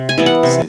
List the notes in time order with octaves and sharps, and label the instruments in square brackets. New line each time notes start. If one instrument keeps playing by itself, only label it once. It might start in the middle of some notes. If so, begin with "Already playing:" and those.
Already playing: [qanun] C3
G#5
E3 G3 B3
F#5
C3